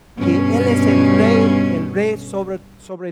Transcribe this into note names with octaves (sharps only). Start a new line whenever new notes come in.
G2 B2 C#4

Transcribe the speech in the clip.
que Él es el rey, el rey sobre, sobre